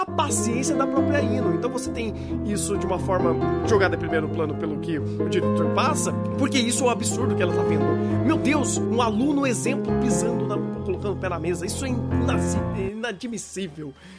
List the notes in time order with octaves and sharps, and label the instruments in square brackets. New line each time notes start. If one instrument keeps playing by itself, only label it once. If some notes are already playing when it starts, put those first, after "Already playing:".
[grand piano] G2 F4
G#3
F4
E3
E4
C4
G2 E4
G#3
E3 F4
C4
E1 E4
C3
E2 E4
E3
E1 F4
C3
E2 G4
E3 F4
G#1 G4
E3
G#2 F5
G#3
G#1 G#4
E3
G#2
G#3
G#2 C5
A#3
F3
G#2
G#2
A#3
F3
G#2
G4
G#1 G#4
F3
G#4
G#2
F4
G#3
G#1 E4
F3 E4
G#2 F4
G#3 G4
C#2
F3
C3
G#3
C#2 G#4
F3
C3
G#3
F1
C3
F2
F3
F1
C3
F2
F3
A#1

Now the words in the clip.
a paciência da própria Ino. Então você tem isso de uma forma jogada em primeiro plano pelo que o diretor passa, porque isso é o absurdo que ela tá vendo. Meu Deus, um aluno exemplo pisando, na, colocando o pé na mesa. Isso é inadmissível.